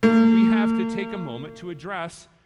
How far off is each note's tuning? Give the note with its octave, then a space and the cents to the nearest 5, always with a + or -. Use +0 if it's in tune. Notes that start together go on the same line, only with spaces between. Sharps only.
A#3 -45